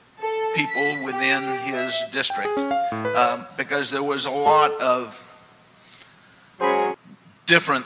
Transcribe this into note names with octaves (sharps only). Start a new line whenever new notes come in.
A4
B6
G4
E5
G5
G#4
C#4
F5
A2
B4
C#5
A4
F#3 G#3 C#4 G#4 C5 B5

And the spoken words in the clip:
people within his district um, because there was a lot of different